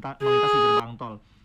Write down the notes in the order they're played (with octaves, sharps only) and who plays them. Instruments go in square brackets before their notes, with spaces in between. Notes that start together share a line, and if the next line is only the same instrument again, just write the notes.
[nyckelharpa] G#4